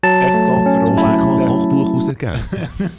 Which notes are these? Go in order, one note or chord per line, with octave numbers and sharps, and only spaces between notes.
F#3 A5
A3
C#4
E4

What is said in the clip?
echt so roh Du musst wirklich mal das. Kochbuch rausgeben.